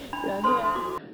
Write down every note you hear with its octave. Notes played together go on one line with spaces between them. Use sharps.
D4 B5
A4 C5 C6
F#4 D6